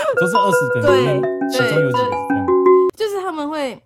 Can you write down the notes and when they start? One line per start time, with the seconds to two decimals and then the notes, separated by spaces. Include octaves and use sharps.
0.17 B4
0.35 B5
0.53 B4
0.70 B4
0.88 F#4
1.06 C#4
1.23 E5
1.41 C#4
1.59 B4
1.76 B4
1.94 B5
2.12 G#5
2.30 C#4
2.48 F#4
2.66 F#4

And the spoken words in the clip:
说这二十个人其中有几个是这样？就，就是他们会